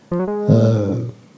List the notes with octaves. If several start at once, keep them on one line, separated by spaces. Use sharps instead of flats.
F3
F#3
G#3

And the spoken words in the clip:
э,